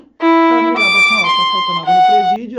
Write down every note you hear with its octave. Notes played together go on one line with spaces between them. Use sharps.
E4
D6
C6
F#5